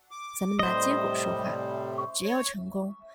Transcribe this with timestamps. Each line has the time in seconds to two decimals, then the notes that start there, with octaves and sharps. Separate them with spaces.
0.11 D6
0.59 A2 C3 G3 C5 D#5
2.24 C#5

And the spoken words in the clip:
咱们拿结果说话，只要成功，